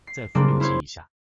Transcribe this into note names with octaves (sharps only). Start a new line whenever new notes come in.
C7
C#3 F#3 G3 A#3 C4 D4
E4 F4 C5 C#5